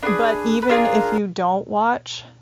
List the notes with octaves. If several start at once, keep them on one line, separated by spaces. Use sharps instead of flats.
D4 F4 G#4 B4
B4
D4 F4 G#4 A#4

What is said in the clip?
But even if you don't watch